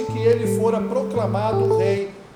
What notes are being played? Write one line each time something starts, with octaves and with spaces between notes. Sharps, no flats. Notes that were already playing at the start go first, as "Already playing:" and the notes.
Already playing: A4
A2
G3
G3
A2
A2 G4
A4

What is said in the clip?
que ele fora proclamado rei